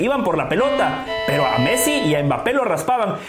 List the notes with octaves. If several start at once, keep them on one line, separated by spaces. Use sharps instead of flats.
C4
A4 E5 B5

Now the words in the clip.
Iban por la pelota, pero a Messi y a Mbappé lo raspaban.